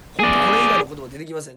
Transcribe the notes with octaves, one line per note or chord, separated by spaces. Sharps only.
G#4 D5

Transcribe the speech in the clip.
ほんとこれ以外の言葉出てきません。